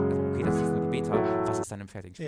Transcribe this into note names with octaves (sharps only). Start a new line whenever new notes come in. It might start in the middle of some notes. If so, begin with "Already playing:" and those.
Already playing: F#2 C#3 G#3
E3 G#3 B3
A2 F#3 A3 E4 A4